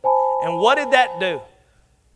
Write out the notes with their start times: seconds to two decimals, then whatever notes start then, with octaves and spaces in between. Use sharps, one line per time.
0.04 C5 G#5 A5 B5